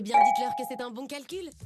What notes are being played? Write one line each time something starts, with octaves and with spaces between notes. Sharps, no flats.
F5 G5 G#5